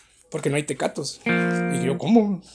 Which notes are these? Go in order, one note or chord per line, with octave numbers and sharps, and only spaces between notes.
F3 A#3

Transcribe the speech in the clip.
Porque no hay tecatos. Y yo, ¿cómo?